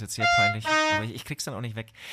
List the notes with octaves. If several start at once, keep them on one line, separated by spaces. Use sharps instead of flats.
F5
D#4